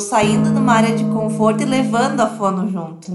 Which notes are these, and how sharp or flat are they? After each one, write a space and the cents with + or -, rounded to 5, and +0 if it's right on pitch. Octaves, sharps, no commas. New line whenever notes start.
D#3 +0 A3 -45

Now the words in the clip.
saindo de uma área de conforto e levando a fono junto,